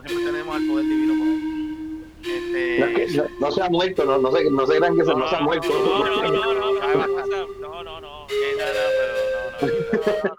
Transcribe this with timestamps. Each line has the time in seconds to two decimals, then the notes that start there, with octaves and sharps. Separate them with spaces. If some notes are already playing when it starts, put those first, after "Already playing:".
0.08 F4
0.52 D#4
2.24 F4
3.97 G4
5.63 F4
5.70 G4
8.30 G#4
8.58 D#5
8.66 C#5
8.73 C5
9.16 C5
9.59 A#4
10.03 D#5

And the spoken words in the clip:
siempre tenemos al poder divino por ahí. Este, No, que no, no se ha muerto, no, no, se, no se crean que se, no, se ha muerto. No, no, no, no, no, no, no, no, no, Sí, no, no, pero no, no. no, no,